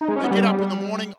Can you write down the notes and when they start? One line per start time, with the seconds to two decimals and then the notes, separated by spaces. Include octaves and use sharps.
0.01 D#4
0.08 G#3
0.16 C#4
0.24 B3
0.31 G3